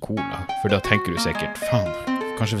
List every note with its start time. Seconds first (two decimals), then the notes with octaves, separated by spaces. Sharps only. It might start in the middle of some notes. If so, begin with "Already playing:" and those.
0.17 C#4
0.49 G5
0.69 C5
0.84 F#4
1.17 A#3
1.35 G#3
1.62 D#5
1.86 F4
2.07 C4
2.21 A4